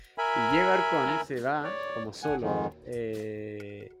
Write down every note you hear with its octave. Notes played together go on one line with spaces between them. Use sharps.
A#4 E5 G#5 B5
C#5 D5
A3 F#5 G#5
F2 G#2 D#3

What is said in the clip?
Y llega Orcón, Claro. se va como solo eh,